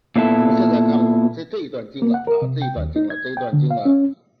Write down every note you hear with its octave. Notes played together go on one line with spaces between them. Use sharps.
A#2 B3 E4 A4
A#3
F#5
A#4
C3
G5
D#2
D#4
G#6
G5
D3
F5
C#4